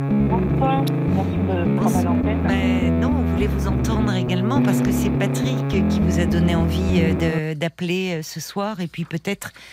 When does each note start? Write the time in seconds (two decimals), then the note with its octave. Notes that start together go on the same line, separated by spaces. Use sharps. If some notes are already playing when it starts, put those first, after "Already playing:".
Already playing: C#3
0.10 G#3
0.20 C#2
0.30 F#3
0.49 C#3 E3
0.78 C#3
1.08 F#2
1.36 F#2
1.65 C#3 G#3
1.81 A3
1.94 F#2 B3
2.09 B3
2.23 E2 C#4
2.43 B3
2.53 E2
2.63 B3
2.82 E2 B3
3.11 E2
3.41 C#2
3.69 B2
3.98 B2
4.28 B2
4.56 C#3 B3
4.86 C#2
5.14 C#3
5.44 C#3
5.73 E2 G#3
6.02 E2
6.32 E2
6.60 E2
6.89 F#2 F#3
7.19 E3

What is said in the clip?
Bonsoir, merci de me prendre à l'antenne. Ben non, on voulait vous entendre également parce que c'est Patrick qui vous a donné envie euh, d'appeler euh, ce soir et puis peut-être